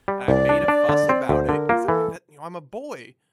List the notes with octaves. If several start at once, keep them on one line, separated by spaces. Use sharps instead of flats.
G3
C2 D5
D4
D4
D3
C4
D2 C5
D3 A#4
A#3 F4
G4
E3 A4